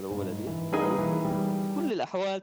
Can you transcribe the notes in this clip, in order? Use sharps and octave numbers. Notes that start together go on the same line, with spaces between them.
G2
G#2
E3
G3 A#3 D#4 G#4 B4
E3
G3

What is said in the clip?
الأولى دي بيقول بكل الأحوال